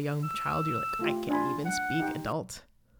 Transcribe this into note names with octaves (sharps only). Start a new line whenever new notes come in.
E6
A3 F4 G4
D4 F4 G#5 B5
F#5
D#4 G4 G5